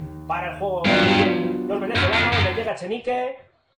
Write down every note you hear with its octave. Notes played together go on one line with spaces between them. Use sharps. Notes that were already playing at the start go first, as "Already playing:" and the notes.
Already playing: D#2
G2 F#3 B3 D4 F4
F#2
F2
F#2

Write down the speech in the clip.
Para el juego muy bien los venezolanos. Le llega Chenique.